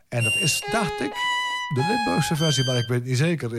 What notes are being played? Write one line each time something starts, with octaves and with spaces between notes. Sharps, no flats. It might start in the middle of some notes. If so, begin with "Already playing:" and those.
F7
G#4
B5
G#5
G6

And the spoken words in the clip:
En dat is, dacht ik, de Limburgse versie, maar ik weet het niet zeker.